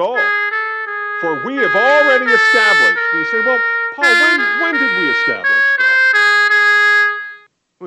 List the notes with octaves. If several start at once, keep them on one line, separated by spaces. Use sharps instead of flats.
G#4
A4
G#4
G#4
A4
A#4
F4
G#4
A#4
C#5
C5
G#4
G#4